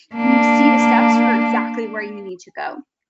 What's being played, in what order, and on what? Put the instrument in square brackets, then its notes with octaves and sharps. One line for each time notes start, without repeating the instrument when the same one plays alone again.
[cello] A#3 D4